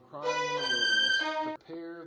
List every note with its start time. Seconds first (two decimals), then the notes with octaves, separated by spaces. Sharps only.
0.25 B4
0.61 G6
1.23 D#4